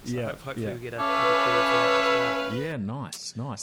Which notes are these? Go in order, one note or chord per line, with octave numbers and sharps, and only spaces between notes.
C#4 A4 B4 C#5 E5 F5 D6